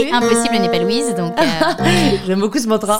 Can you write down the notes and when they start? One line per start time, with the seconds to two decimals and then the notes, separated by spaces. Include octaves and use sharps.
0.21 A#3
1.79 C2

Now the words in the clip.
Et impossible n'est pas Louise, donc euh, J'aime beaucoup ce mantra.